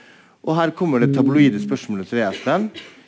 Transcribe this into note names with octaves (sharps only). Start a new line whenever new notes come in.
C#3
G#3